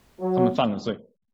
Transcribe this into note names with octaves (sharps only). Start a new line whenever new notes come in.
F#3